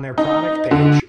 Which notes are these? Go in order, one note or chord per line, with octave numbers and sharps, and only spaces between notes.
D#4
D3